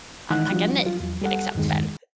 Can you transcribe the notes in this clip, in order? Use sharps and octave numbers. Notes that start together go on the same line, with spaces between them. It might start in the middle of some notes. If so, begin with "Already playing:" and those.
D#3 E3 G#3 D#4 F#5 F#6
F3 G3 D4 F4 F#4
F#3 F4
E2 F#3
G3 A4 F#5
E2 G2 D#3 G#3